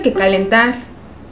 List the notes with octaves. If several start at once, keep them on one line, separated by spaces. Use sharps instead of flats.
G4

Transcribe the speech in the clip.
que calentar.